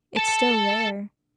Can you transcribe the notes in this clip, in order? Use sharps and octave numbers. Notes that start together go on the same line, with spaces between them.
A4 A5